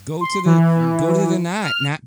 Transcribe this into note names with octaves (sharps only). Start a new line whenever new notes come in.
C6
E3
F6